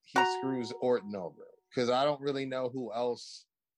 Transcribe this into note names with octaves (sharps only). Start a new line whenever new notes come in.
F#4 A#5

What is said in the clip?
he screws Orton over because I don't really know who else